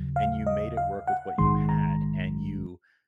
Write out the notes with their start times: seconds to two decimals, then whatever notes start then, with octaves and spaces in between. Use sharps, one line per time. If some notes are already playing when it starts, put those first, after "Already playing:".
Already playing: D#2 C#3 F#3
0.16 F5
0.47 D#5
0.77 F5
1.07 F#5
1.38 A#1 G#2 D#3 G#3 C6
1.69 A#5